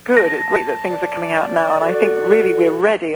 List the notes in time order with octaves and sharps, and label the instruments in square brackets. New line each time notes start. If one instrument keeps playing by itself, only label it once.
[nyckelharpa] A5 [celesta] A#6
[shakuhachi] D5
[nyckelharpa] F#4 [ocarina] A4